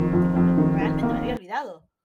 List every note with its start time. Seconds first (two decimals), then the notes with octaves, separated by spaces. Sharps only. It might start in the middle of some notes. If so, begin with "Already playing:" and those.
Already playing: F2 D#3
0.13 F2
0.36 F2
0.58 D#3
0.80 D#3
1.03 A#3